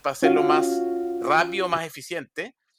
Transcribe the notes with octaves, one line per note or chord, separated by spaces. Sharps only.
C#4 F4 F#4 F5